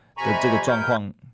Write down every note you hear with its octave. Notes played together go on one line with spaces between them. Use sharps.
F2 C3 G#5 A#5 B5 C#6
A#4 G6